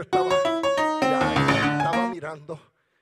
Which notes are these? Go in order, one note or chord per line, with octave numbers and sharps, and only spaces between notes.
F#4
C#5
E4
C#5
D#4
C4
D#2
C#2
A1
D3
G#5
A#3